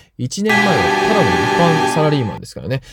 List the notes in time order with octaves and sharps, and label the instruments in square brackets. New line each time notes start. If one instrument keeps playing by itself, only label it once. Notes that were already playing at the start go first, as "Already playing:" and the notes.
[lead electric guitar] G2 B2 [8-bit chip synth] G4 G#5 [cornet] A5 [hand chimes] B6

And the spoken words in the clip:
1年前は、ただの一般サラリーマンですからね。